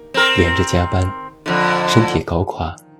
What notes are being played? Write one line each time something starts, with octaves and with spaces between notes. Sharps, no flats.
C4 A#4
F2 D3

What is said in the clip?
连着加班，身体搞垮，